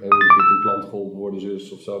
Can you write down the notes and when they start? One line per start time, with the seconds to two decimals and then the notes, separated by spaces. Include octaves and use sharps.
0.12 D#6
0.21 A6
0.30 D6
0.40 E6